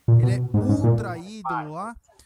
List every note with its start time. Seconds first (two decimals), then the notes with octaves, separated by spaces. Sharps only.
0.08 A#2
0.23 B2
0.54 G#2
0.69 G#2
0.84 A#2